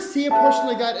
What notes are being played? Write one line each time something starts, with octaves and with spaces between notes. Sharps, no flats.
B4 E5 A5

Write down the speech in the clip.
see a person like that